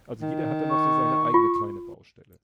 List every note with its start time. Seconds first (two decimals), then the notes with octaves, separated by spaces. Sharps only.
0.22 D#3
0.70 C#6
1.34 F4